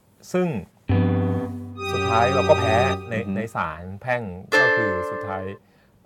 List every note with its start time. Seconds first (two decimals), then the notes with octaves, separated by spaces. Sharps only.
0.89 G2 C3 F3 B3
1.77 F#2 G4 D#6
4.52 D4 A4 C5 D5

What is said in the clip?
ซึ่งสุดท้ายเราก็แพ้ในอือฮึในศาลแพ่งก็คือสุดท้ายเอ่อ